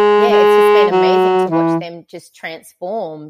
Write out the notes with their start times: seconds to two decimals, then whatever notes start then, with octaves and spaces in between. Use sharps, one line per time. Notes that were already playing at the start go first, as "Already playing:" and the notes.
Already playing: G#3
0.31 G#3
0.91 F#3
1.50 E3